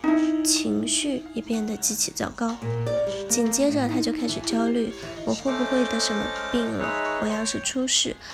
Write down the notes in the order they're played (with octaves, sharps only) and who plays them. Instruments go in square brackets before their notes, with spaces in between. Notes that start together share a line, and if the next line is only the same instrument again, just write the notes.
[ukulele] D#4 E4
[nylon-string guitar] A#2
D5
G3
A#3
A2
D#4
E3
G4
E3
[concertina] A3 C#4 A4 C5 D#5 D6
G#3 D#4 G#4 B4 C#5 E5
C#5 G5